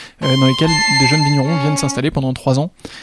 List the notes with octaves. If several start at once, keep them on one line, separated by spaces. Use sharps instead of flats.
C6
A5 C7
C#4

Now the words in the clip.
dans lesquels des jeunes vignerons viennent s'installer pendant trois ans